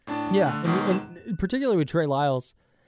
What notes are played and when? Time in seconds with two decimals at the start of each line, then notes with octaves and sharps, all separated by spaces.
0.07 A2 D4 A5
0.42 D3 A3 F#6
0.65 G#2 B2 D#3 F#3 G#3
0.92 E7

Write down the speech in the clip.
Yeah, and and particularly with Trey Lyles,